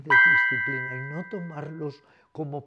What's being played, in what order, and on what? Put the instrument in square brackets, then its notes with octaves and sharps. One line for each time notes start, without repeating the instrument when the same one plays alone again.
[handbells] B5 G6 B6 C7